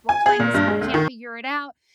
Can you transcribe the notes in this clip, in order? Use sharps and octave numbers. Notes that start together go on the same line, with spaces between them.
G#5
G#4
A#2
G2
G#3
D2
D#3